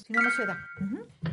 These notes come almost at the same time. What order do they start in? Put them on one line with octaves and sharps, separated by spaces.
B6 F6 C#7 G6